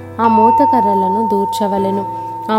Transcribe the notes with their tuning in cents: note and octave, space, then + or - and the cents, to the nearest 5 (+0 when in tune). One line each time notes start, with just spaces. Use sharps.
A#5 -45